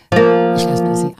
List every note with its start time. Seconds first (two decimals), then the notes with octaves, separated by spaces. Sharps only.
0.12 F3 A#3